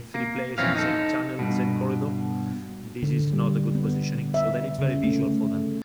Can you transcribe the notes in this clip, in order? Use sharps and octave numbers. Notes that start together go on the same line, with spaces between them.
A#3
B1 F2 E3 C4 C#4 F5
D#4 A4
G2 B2
D3
G3
B3
E5
C#3
A3